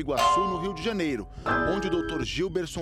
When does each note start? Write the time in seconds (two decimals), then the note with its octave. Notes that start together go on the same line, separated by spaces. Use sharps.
0.17 B3 G#4 D5 F5 C6
1.46 E4 G#4 D5 G#5 E6 G6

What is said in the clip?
Iguaçu, no Rio de Janeiro, onde o Dr. Gilberson